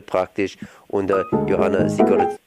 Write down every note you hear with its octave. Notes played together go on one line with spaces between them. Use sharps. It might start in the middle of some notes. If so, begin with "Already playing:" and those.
D#6
D2 G#3 A4
G#3
G#2 D#3 G#3
G#3 A3 B3 E4 F#4
G#4 G5